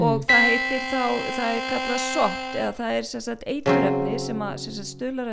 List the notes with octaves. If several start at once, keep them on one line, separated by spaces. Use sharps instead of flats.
C4 B6
C#3 F#3 C4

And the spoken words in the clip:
og það heitir þá, það er kallað SOT eða það er sem sagt eiturefni sem að sem sagt stuðlar